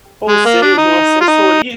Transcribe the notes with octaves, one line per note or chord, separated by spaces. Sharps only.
G#3
A#3
D4
D#4
F4
D#4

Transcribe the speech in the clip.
ou seja, uma assessoria